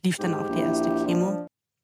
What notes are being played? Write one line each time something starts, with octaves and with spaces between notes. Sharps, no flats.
G#2 G4
A#1 E4
F3 D4